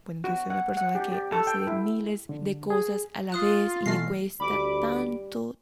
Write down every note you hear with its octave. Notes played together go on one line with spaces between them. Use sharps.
F#4
F#5
F#5
G4
G4
A4
G5
E4
D3
G#4
F4 F5 D#6 F#6
B2 E3 A3 F6 A#6 C7
D2 G3 B5 D6 D7